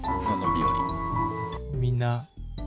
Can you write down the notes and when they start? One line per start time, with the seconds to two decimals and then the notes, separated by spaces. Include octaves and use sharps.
0.04 A5
0.08 F#2 B5
0.26 B5
0.44 E3 C#6
0.61 C#6
0.79 F#2 B5
1.15 E3 B5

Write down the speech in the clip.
のんのん日和。うんみんな、